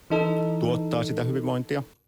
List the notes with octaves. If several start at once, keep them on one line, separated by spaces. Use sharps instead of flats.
E3 D#4 A4